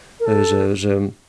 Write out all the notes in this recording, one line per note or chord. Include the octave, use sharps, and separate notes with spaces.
A#4
A4